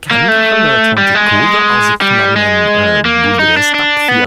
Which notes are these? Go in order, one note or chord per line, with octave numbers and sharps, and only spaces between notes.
A#3
A3
G3
G#3
G3
G#3
A#3
D#4
D4
D4
B3